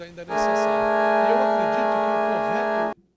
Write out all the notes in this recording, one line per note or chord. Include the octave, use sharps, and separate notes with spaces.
A3 D4 G#4 A#4 G#5